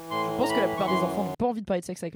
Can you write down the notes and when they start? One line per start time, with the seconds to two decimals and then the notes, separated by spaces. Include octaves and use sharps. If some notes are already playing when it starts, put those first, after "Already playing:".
Already playing: E3
0.11 A2 C6
0.43 A#5
0.49 E3 B5
0.77 C#6
0.87 F#2 C6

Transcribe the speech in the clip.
je pense que la plupart des enfants n'ont pas envie de parler de sexe avec